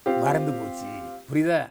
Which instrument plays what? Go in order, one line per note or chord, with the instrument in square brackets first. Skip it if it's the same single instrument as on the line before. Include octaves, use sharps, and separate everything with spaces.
[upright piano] C4 F4 G4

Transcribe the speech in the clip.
மறந்து போச்சு. புரியுதா?